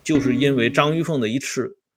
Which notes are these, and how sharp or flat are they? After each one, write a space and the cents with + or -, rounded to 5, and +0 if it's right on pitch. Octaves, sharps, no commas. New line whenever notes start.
D#3 +0 C#4 +0